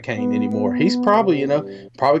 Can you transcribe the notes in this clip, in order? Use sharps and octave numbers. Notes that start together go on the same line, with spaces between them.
B3
B3
C3
G2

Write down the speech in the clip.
cane anymore. He's probably you know probably